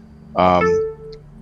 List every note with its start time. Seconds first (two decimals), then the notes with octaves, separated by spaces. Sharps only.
0.61 A4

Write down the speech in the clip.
Um,